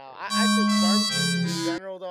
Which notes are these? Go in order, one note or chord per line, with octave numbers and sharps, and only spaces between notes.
G#3 G5 C#6
E5
C#3 F3 G5
G#3 E4